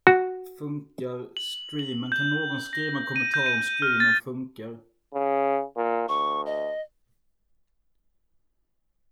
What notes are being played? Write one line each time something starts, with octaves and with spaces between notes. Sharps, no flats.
F#4
F#7
F#7
G6
A#6
D#7
G6
D#7
F6
A6
C#3
A#2
D2 C#6
D#5